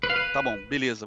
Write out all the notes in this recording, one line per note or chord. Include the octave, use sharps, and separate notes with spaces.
B4
F5
B4